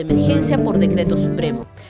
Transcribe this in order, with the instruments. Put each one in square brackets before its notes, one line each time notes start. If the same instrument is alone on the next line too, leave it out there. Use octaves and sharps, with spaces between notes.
[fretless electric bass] G2 D3
D#3
D3 A#3
A3
G2 G3
F3
D3 G3
A3
A#3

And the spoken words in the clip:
emergencia por decreto supremo.